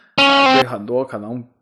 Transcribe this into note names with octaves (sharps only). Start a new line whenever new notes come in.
C#4
C4